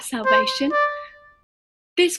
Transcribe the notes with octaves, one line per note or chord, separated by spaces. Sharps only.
C5
D5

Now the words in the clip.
salvation. This